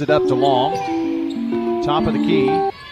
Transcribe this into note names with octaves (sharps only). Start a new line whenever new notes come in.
F#4
D4
G4
G5
B4
E4
C#4
C#4
A#3
F4
F4
D#4
A3
D4
G4
G5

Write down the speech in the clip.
it up to Long. Top of the key.